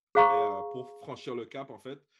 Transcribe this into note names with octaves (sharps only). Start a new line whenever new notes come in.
G#4 C5 F5 A#5 C#6